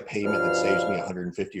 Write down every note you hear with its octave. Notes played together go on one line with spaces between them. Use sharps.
C#2 G2 B2 F3 F5 F6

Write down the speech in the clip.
payment that saves me 150